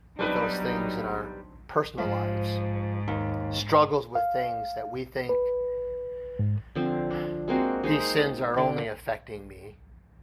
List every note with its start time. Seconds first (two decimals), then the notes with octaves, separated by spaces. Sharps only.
0.19 F#3 G3 B3 C4 D4 D#4 B4
1.98 G#2 F3
3.08 D#2
4.15 F5
5.29 B4
6.39 G#2
6.75 D3 F3 C4
7.11 D4
7.48 G#3 A#3 C4 F#4
7.83 G#3 D#4 C5
8.57 D3 D5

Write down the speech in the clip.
with those things in our personal lives, struggles with things that we think these sins are only affecting me